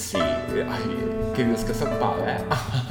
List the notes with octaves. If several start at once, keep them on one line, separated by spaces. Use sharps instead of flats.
D5
B2 E5
B2
A3
A3
A2
A2
E5
A3 D5
F#2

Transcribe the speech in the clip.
sí, ai, que dius que sóc pau, eh?